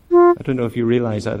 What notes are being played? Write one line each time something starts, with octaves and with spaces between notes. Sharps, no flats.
F4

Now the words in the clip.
I don't know if you realize that.